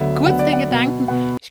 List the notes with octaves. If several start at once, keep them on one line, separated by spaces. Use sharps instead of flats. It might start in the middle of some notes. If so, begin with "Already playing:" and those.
Already playing: D2 D3 F#3 B3 E5
D2 D3 F#3 B3 F#5
D5
F#5
B2 B3
B2 B3 F#5